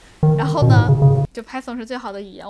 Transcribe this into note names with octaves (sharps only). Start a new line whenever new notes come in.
D#3
B2
A2
G#2
C#3
C#3